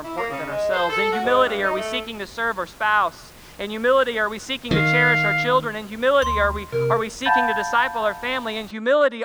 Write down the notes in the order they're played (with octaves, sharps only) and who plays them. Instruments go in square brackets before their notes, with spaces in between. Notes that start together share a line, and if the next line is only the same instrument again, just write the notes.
[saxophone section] E4
A#3
C#3
G#3
C5
A4
F#4
G#2
G2
D#4
A3
[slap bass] D#3 [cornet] F5
[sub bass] D2 [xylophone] C6
[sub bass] C3 [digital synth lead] A#4
[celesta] F5 F#5 A5 B5 G6 A6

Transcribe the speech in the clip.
important than ourselves? In humility, are we seeking to serve our spouse? In humility, are we seeking to cherish our children? In humility, are we, are we seeking to disciple our family? In humility,